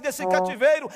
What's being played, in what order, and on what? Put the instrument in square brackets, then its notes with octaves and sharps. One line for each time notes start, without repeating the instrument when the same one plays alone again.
[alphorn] F#3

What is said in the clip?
desse cativeiro.